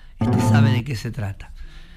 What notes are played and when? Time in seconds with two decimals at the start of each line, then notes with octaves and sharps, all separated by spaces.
0.21 A2
0.27 B2
0.33 F#2
0.39 A2